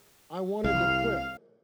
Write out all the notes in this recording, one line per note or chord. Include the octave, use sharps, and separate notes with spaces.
C2 F5